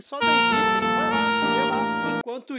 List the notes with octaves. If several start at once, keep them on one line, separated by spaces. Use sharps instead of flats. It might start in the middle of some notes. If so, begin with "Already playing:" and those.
A#2 F3 A#4
C2 A4
A#2 F3 A4
A2 A#4
E3 A#3 D4 G4
A2 A#4
E3 A#3 D4